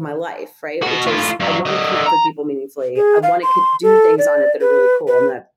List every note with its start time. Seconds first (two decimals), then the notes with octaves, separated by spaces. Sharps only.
0.82 B2 F#4
1.06 A2 F4
1.40 G2 F#3
1.66 D3 D#5
2.06 A#5
2.96 G#4
3.23 F5
3.43 C6
3.83 A4
4.18 D5
4.61 B4
5.08 B4